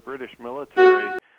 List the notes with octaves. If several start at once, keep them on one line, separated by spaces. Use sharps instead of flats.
F#4